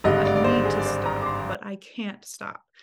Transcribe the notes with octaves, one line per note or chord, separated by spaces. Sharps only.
G#1 G2 D3 D#5
D5
D5
C5
G#4
D5
C5
A#5
D6
C6